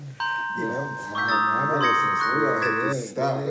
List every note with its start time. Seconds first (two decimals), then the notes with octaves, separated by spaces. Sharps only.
0.20 A#5 C6 G6
1.15 C#6 D6 E6 G6 B6
1.28 A#5 D#6 E6 A6
1.81 C6 D#6 G#6 A#6 C#7
2.19 C#6 F#6 A#6
2.62 D6 G#6 A6 B6 D7 E7